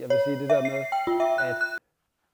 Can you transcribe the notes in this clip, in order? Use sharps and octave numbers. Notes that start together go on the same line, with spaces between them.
C#5
E5
C7
G5
F4
E5
F#6
F#6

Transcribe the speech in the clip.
Jeg vil sige det der med, at